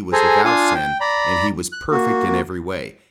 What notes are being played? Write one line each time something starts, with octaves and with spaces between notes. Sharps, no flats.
G#4 A4 C5 G#5 A#5
D4 F4 F5 G#5 D#6
G5
D5 A#5 B5
F#6
A#3 F#4